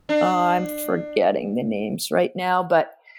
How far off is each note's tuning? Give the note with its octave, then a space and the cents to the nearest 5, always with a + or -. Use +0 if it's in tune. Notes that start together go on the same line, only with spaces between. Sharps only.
D4 +30